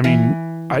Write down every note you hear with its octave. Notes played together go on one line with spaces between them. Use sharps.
E3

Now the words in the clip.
mean, I